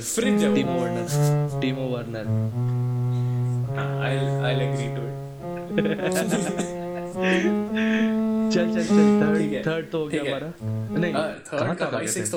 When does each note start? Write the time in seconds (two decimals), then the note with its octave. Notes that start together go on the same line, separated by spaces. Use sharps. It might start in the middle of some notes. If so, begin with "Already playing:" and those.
0.22 G#3
0.66 F3
1.09 D3
1.52 C#3
2.23 A2
2.53 B2
3.68 C#3
5.40 F3
5.70 G#3
5.99 F#3
6.28 F3
7.14 F#3
7.42 G#3
7.71 A3
8.87 G#3
10.60 A2
10.89 G#3